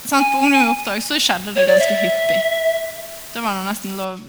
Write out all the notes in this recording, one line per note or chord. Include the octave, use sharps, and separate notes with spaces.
G#5
C#5
D5
E5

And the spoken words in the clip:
Sant? På Ungdom i oppdrag så skjedde det ganske hyppig. Det var nesten lov,